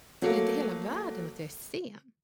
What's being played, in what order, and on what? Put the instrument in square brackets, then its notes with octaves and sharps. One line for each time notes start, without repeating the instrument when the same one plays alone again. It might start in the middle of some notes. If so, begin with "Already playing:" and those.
[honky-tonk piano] F#3 A3 A#3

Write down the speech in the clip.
Det är väl inte hela världen att jag är sen?